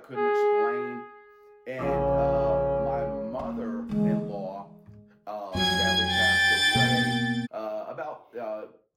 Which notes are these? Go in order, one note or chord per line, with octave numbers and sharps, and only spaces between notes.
G#4
A#1 C#3
A#3
D3 E3 G#3
F2 F#3 G#5 G#6
G5 A6
B2 A#3